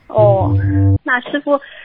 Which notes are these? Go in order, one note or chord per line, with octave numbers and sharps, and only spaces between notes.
A#2
G2
G2